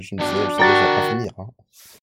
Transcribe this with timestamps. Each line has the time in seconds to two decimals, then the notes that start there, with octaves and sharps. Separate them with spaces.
0.20 E3 B3 D4 F#4
0.60 F#4 A#4 G5 A#5 A6